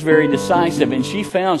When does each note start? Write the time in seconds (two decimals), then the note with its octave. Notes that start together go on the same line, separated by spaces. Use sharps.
0.11 D3 B4
0.33 G2
0.55 D3
0.77 D3
0.99 D3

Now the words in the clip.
very decisive, and she found